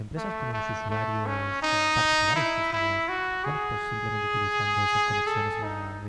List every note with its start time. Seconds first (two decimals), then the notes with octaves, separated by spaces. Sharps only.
0.17 A3
0.53 A3
0.90 A3
1.26 C#4
1.62 D#4
2.35 E4
2.72 E4
3.08 F#4
3.45 G#4
5.27 A4
5.63 D#4